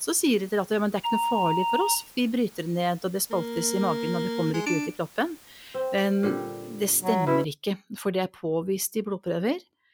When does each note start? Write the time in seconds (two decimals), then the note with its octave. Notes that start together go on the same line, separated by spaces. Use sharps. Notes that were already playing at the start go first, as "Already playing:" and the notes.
1.04 A#5
3.31 A#3
4.54 G#3
4.66 D4
5.74 C4
6.23 A#2 D3 G3
7.03 F#3
7.27 B2 G#3 A3 E4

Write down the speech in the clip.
Så sier de til at ja, det er ikke noe farlig for oss, vi bryter det ned og det spaltes i magen og det kommer ikke ut i kroppen. Men det stemmer ikke, for det er påvist i blodprøver.